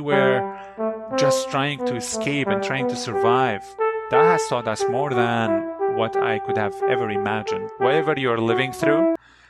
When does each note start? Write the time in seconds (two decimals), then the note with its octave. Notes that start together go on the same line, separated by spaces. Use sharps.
0.11 G3
0.78 A3
1.11 C4
1.79 B3
2.13 A3
2.46 G3
2.79 B3
3.13 G4
3.80 A4
4.13 A4
4.80 G4
5.13 F#4
5.46 E4
5.80 G4
6.14 G4
6.47 G4
6.81 G4
7.14 G4
7.47 A4
7.81 G4
8.48 F#4
8.82 E4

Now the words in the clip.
were just trying to escape and trying to survive, that has taught us more than what I could have ever imagined. Whatever you're living through,